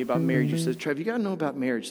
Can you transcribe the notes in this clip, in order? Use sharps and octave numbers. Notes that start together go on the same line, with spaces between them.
E3
D3
E3